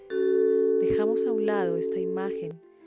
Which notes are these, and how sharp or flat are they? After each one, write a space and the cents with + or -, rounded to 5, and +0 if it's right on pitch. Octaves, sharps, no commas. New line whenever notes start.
C#4 +5 F#4 +30 A4 +0